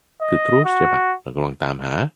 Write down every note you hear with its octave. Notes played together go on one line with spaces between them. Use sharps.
D#5
F#4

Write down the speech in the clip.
คือทรูสใช่ปะเราก็ลองตามหา